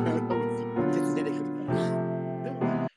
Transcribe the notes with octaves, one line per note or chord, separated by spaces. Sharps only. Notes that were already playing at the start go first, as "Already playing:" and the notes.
Already playing: A#2 G3 B3 A4
A#4
D3 F#3 B3 F4
C3 F3 A3 G4
C3 E3 G#3 B3 G#4